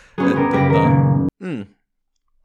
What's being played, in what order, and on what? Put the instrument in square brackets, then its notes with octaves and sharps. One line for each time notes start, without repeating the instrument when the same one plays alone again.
[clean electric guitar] F#3 [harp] B3 C#4 G#4
[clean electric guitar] D2 G2 A#4 [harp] G3 B3 C#4
[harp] F#1 A#6 [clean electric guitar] A#3 G4
[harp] D#3 [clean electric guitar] A#4
[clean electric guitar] A#2 C#3 A#3